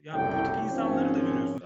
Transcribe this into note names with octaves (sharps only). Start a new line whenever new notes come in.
F#1 C2 A2 D3 F#3 G5
G#1 F3 C4 C#4